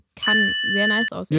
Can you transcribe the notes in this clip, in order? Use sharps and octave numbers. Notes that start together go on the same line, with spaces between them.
A6 F#7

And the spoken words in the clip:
kann sehr nice aussehen.